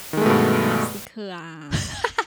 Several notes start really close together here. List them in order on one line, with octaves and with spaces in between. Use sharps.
D#3 G#3 A3 B2 G2